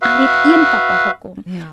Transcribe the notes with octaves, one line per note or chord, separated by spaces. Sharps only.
F#4 B4 E5 F5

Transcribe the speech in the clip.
Al het een pappa gekom. Ja.